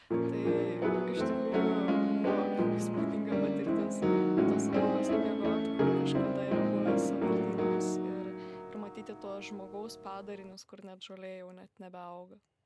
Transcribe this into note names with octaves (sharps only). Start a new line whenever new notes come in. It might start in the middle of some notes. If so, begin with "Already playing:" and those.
A#2 F3 A#3 C#4
A#2 F3 A#3 D4
F#3 B3 E4 G#4 B4
E3 A3 C4
F#3 A3 C#4 F#4
G#3 C#4 F4
G#3 B3 D4 G4
A#2 F3 G#3
G#3 C#4 E4
D3 G3 A#3 C#4
E3 G#3 C4 E4
D#3 F#3 A#3 D#4
A2 E3 G#3 C#4 F#4
G3 C4 D#4 G#4
A3 C#4 E4
E3 A3 C#4
C#3 F#3 A#3 D#4 G#4
G3 C4 E4
A#2 F3 G#3 C4 D#4
E3 G3 A#3 C#4 F4
A2 F#3 A#3 D4
F#3 A#3 D#4